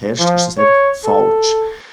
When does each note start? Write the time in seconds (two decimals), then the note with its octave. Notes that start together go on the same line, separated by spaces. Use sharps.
0.19 F3
0.58 C#5
1.05 A4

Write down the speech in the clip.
herrscht, ist das einfach falsch.